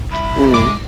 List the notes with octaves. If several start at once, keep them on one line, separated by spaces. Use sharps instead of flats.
C2 E4 B5
G#3 D6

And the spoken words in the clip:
嗯，